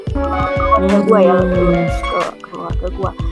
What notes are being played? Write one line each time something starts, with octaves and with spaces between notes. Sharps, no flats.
C#4
F#5
C#5
C#4
C5
C#5
F5
C#6